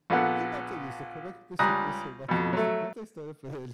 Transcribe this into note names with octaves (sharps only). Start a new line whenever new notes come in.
A#1 A#2 B3 A4 F#5
C#2 G3 A#5 D#6 F#6
F2 B2
F#3 A3